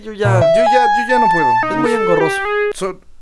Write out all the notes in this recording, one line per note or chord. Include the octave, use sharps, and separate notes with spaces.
A#2
E5
G#5
A5
D#4
A4
G4
G#4